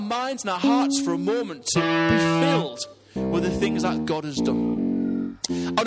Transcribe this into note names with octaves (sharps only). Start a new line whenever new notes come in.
C#4
E3 D5
C2
D#2
A#1
F#1
F2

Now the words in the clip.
minds and our hearts for a moment to be filled with the things that God has done. I want